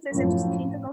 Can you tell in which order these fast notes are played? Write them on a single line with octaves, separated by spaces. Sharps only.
F#2 A2 F3